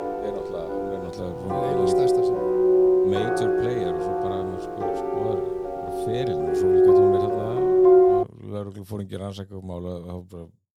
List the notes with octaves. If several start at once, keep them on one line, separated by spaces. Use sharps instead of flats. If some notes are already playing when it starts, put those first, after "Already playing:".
Already playing: G3 B3 D4 F4 G4 A4
G3 B3 D4 F4
F#3 B3 D#4 F4 G4
F#3 B3 D#4
F3 A#3 D#4 F#4 G#4
F3 A#3 D#4
F#3 A#3 C#4 G4 A4
F#3 A#3 C#4
G4
F#3 A#3 D#4 F#4 G#4
F4 G4
F#3 A#3 D#4 F#4
F#4
F4